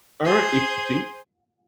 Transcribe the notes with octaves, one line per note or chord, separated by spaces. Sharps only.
G#4 C5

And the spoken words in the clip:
un, écouter.